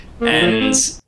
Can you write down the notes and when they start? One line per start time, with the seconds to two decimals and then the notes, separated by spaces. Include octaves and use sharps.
0.21 A#3
0.31 D#3
0.41 F3
0.51 A3
0.61 C4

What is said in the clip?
and